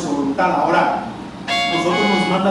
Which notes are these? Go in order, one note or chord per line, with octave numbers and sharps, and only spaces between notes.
C#5 F5
G#4 F#5